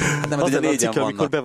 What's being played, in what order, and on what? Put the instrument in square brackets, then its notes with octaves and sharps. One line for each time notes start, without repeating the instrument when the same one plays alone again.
[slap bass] D3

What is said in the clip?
hát nem, ugye négyen vannak.